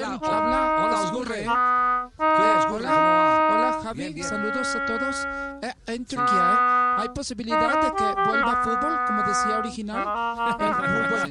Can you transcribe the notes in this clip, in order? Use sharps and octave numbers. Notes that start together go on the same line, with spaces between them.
D#4
A#3
B3
D#4
D#4
C#4
B3
D#4
C#4
D#4
G4
G4
C#4
A#3
B3
B3
G3
G#3
A#3
A#3
D#4
B3
C#4